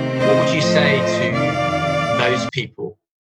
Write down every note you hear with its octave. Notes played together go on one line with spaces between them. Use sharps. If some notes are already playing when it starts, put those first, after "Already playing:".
Already playing: C3 D#3 A3 C4
C5 D#5
A2 F3 A3 C4 C5 D#5
F2 C3 D#3 D5 F5
A#2 A3 C4